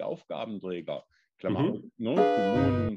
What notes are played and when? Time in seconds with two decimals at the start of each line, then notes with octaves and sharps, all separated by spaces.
2.16 D4 G#4 B4 F5
2.55 G1 D#4